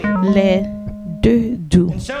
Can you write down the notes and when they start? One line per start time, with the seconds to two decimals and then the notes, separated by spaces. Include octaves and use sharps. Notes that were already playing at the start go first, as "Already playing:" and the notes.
0.04 G#3
0.16 F#3
0.28 G#3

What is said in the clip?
les deux doux,